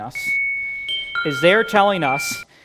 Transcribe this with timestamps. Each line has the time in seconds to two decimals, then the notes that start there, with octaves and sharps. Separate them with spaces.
0.15 C#7
0.89 G7
1.15 F6
2.04 D7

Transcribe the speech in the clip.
us, is they're telling us